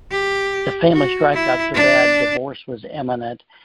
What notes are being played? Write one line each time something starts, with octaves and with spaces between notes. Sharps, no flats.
G4
F#4
E4
D4